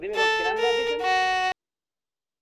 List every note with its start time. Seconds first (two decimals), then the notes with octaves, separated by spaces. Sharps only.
0.15 A4
0.58 A#4
1.02 F#4